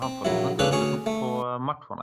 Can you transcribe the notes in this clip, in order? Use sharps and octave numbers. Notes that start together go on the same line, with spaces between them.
C4
A#1 F#3 E4
C#3 C#4 D4 A4 B4
D2 C#4 G#4 C#6
A3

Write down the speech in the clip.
han får liksom inte ut det på, matcherna.